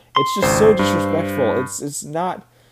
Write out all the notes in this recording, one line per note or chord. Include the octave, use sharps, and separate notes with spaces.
C6
G#1 C#2 C5
G2